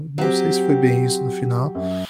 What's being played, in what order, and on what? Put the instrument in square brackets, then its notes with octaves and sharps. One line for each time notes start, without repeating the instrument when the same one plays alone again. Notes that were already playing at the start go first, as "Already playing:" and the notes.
[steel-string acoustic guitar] F#3 G4 [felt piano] C4 C5
[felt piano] F#2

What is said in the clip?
Não sei se foi bem isso no final,